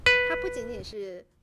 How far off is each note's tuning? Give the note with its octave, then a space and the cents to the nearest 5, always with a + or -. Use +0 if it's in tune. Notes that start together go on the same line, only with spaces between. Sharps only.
B4 +0